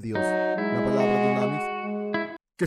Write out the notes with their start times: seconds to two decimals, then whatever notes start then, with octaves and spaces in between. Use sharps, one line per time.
0.15 F#3 D#4
0.57 G#3 E4
1.00 F#4
1.42 F#4
1.83 G#3
2.14 E4